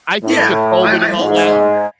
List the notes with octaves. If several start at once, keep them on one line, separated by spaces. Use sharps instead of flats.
A2
G#2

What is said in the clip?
I think yeah, the COVID I, and all that. So.